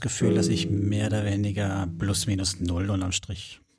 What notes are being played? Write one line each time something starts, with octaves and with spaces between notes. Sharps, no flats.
F#2 C#3 E3